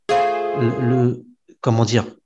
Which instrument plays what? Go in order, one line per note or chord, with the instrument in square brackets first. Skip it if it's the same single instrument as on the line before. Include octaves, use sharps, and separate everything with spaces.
[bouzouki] A3 F4 C5 [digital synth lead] G#4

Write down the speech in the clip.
le, le comment dire